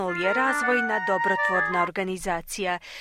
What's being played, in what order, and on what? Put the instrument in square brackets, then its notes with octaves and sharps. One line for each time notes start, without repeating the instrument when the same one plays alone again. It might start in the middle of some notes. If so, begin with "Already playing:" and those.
[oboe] F4
A#4
D4
F#5
A#5
A#5
D5
G#4
C6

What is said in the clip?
je razvojna dobrotvorna organizacija